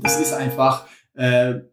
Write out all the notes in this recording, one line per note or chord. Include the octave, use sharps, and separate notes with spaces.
C#3 A#3 F5 G#5 F#6 D7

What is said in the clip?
Das ist einfach, äh,